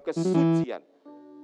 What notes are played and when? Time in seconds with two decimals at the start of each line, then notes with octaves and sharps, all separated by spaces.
0.16 E3
0.25 F#3
0.34 E3